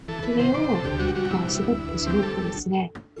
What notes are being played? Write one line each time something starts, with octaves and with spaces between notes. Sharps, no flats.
E3 A4
E3 B4
C3 C5
C3 D5
C5
C3
A4
D2 G4
G3 F#4
G3 F#4
C3 E4
G3
D2
D2
D2
C4 G4
G3 A4
G3